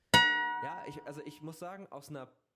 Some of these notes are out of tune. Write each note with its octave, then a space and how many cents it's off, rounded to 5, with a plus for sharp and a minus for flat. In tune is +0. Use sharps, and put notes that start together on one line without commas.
F#5 -10 A#5 +40